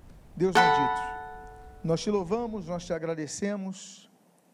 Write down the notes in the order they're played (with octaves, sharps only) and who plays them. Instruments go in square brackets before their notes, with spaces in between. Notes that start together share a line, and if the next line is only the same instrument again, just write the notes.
[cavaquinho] A4 F#5 B5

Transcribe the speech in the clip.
Deus bendito, nós te louvamos, nós te agradecemos